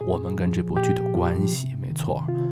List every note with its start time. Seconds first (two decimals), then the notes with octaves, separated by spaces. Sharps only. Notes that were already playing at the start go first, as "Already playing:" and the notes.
0.01 A#2 G#4
0.38 F3
0.76 A#2 G4
1.14 F3
1.53 C3
1.90 D#3
2.28 C3 F4